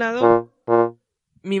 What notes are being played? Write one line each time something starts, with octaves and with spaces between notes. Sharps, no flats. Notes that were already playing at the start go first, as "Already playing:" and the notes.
A#2
A#2